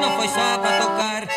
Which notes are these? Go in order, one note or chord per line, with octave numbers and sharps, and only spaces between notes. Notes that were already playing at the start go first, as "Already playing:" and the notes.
Already playing: G3 C#4
G3 G#5 C6
F5 G#5
E4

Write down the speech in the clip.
não foi só pra tocar,